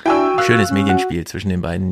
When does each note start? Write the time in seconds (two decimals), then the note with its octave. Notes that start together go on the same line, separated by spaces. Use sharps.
0.06 D4 E4 F#4 G5 G#5 E6
0.38 F5 E6 F#6
0.69 C#4
0.89 F#4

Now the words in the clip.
Schönes Medienspiel zwischen den beiden.